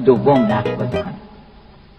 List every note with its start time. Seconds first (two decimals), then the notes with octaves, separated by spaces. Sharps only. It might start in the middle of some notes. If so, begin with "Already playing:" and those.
0.16 B1
0.33 C2 E5
0.49 G#2 B2 D#5
0.65 B1 G#4 A#4 B4
0.80 B2
0.92 F2 G4 D#5